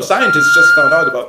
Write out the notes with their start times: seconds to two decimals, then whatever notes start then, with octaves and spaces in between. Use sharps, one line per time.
0.20 F6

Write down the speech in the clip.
scientists just found out about